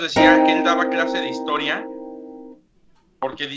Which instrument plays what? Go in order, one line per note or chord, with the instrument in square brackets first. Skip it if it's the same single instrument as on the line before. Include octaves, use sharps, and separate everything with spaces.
[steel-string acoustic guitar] C4 D#4 E4 A#4 D#5 G5